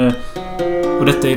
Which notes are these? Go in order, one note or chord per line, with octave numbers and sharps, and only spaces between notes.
D#5
F#3
F3
D4
D5